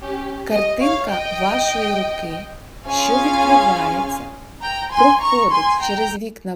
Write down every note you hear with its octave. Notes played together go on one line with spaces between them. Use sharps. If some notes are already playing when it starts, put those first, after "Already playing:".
Already playing: C#4 G4
D#5
C#5 F5
D#5 G5
C#4 F4 G#4 F5 G#5
G5 A#5
G#5 C6
A#5 C#6
G#5 C6
G5 A#5